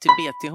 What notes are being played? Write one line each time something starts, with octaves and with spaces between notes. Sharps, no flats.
B5